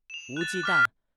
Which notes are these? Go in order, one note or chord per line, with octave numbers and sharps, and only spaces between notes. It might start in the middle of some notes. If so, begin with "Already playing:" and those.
E7 F7
F#6 A6
D6 F6 B6